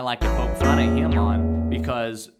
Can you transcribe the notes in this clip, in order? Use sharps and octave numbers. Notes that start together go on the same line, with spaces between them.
A1 E3 F#3
A#1 E2 C#4
E2